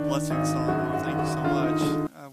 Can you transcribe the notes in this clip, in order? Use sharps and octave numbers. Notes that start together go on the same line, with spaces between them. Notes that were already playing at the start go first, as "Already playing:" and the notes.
Already playing: D#3 D4
G#1 D#4
F#2 F#4
F#4
D#3
F#4
D3 F4
D#4
D3